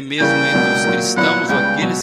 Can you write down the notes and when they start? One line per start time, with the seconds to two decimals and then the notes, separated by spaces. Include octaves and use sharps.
0.20 C#3 E3 G3 A#3 G5
0.52 C#2 B2 F#3 A#3 D4
0.84 A#2 F#3 A#3
1.17 A#2 F#3 B3 E4 F#5
1.49 C#2 C#3 G3 B3 G5
1.81 B2 F#3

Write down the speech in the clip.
mesmo entre os cristãos, ou aqueles